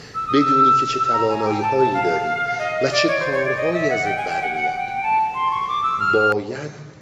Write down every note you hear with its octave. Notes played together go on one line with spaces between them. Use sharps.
E6
D#6
E6
A#5
G#5
G5
A5
A5
F5
D#5
D5
C#5
C5
C#5
D5
D#5
E5
F#5
G5
G#5
G5
F#5
F#5
G5
A5
C6
C#6
D6
E6
F6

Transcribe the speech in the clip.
بدونی که چه توانایی هایی داری و چه کارهایی ازت برمیاد. باید